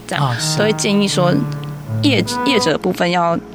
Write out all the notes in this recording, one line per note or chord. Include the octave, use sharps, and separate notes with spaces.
D#3
D3
A2
B3